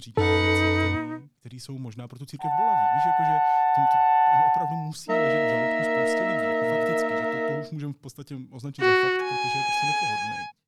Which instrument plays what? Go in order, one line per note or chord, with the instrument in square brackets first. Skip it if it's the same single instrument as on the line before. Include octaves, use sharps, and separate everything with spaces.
[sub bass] F#2 [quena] D#4 [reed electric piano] A4 [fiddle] B4 F#5
[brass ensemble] F#5 A5
[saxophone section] A#3 D#4 A#4 E5
[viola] F#4
G#5